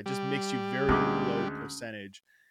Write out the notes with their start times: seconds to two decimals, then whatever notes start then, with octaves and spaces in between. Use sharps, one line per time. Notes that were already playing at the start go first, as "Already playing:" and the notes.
0.06 G3
0.89 D2 G#3 C#4 D6